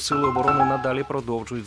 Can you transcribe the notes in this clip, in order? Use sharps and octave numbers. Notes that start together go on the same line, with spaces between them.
E6
C6
F#5
E6
G#5